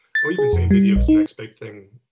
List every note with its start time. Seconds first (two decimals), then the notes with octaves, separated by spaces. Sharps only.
0.15 A6
0.38 G#4
0.53 F2
0.71 G3
0.96 A#1
1.08 D#4